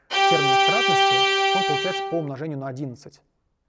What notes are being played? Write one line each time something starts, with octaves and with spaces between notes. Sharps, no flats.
G4 G5